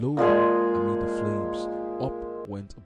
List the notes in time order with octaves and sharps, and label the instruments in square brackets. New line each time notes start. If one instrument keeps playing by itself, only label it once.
[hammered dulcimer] A#2 F3 G#3 G#4